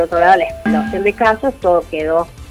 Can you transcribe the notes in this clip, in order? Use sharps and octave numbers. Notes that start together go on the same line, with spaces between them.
E5
A3